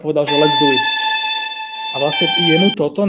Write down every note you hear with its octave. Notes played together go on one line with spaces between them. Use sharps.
A5
A5
A5
G5